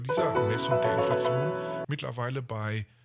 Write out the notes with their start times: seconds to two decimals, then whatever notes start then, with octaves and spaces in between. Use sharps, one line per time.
0.09 B4
0.17 E2 E4 A4
0.35 B2 F#4 B4
0.52 F#1
0.70 F#3 B4 E5
0.84 A4 C#5
0.89 E2
0.97 A4 C#5
1.06 B2 B4 E5
1.24 F#1 B4 E5
1.43 F#3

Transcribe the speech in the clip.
dieser Messung der Inflation, mittlerweile bei